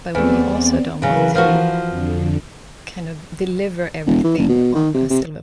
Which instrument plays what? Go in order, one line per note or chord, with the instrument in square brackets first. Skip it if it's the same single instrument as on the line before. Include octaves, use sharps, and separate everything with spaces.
[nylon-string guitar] E2 A3 [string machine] B3 C4 D5
[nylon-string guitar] C#3 F#3 [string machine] E3 A#4 B4
[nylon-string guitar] F3 F4 F#4
[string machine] F2 D3
[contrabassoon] E1
E3
F#1
B2
D#3
C3
C3